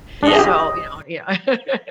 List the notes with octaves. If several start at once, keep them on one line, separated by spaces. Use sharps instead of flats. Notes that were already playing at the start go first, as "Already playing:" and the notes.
D4
D#5
G#4
G4
D#5